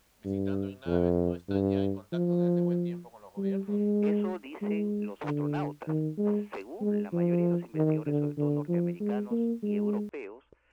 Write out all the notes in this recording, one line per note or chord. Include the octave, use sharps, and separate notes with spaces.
G2
F2
G2
F3
G3
G#3
G#3
D3
D#3
G#3
G#3
F3
D#3
D3
D3
F3
G#3
A#3
G#3